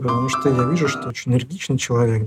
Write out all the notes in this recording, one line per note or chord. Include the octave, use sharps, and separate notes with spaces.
C3 C6 D6
D6 E6
E3 G3 B3 D4
D6 E6
C3 D#6 F6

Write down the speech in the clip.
Потому что я вижу, что очень энергичный человек.